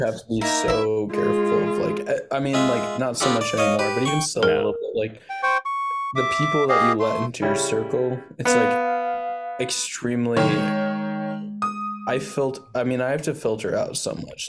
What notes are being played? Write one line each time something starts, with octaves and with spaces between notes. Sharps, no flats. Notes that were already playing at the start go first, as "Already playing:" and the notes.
A#3 D#4 E4 A#5
E4 E5
G#3 F4
G#3 F4 E5
B3 C4 D4 F4 G4 A4
D5
C#5 D#5 F5
G4 B4
G5 C#6
A#4
G5
C5 G5 C#6
C#6
E5 D6
G4 G#4 D#5 F5
A3 C6
C#3 G3 C#4 E4
B3 F5
C3 D#3 F#3 C#5 C6
G#3
D#6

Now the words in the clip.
you have to be so careful of like I, I mean like not so much anymore, but even still a little bit like the people that you let into your circle, it's like extremely I felt I mean I have to filter out so much.